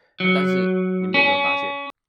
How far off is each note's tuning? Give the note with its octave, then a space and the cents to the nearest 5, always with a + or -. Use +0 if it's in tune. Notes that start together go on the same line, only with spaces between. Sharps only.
F#3 +0
C#4 +30